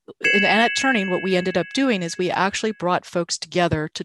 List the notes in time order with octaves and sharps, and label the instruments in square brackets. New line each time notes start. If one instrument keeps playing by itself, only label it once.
[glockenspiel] G#6 C7 C#7 E7 F#7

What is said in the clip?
and at Turning, what we ended up doing is we actually brought folks together to